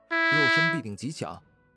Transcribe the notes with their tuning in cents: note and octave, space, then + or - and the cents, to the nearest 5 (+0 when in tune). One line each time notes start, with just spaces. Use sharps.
E4 -5